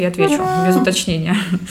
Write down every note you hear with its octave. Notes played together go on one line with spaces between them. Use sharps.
G4
D4
F#4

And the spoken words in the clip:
я отвечу без уточнения.